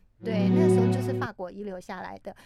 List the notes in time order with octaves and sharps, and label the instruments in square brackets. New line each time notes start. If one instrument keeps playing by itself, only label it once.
[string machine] A2 F#3 B3 F#4